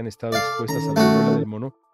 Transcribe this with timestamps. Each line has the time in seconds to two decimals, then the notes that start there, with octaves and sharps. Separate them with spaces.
0.32 A4 D5 F5
0.69 D#3 C#4 A4 A#5
0.96 A3 F#4